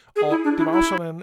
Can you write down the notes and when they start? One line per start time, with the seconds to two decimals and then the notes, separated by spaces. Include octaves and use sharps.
0.16 G#4
0.30 E4
0.44 D4
0.58 E4
0.72 E4